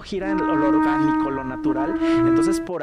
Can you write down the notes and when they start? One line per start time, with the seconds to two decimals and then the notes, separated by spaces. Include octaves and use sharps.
0.21 D#4
1.63 D#4
1.75 D#4
1.87 E4
1.99 E4